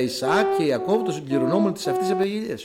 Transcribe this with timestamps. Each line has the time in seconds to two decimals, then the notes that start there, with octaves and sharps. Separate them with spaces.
0.23 G4
0.76 F#4
1.31 E4
1.85 F#4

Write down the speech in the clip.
Ισαάκ και Ιακώβ των συμπληρονόμων της αυτής επαγγελίας.